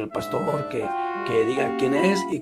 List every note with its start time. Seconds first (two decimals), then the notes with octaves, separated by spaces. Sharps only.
0.13 A#1 G#2 E5
0.46 D4
0.82 F4 F#4 G5
1.15 G3 A3
1.57 A#3 C#4 G4 F5 G5
1.96 F4 F#5 B5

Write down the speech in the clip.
el pastor, que, que diga quién es y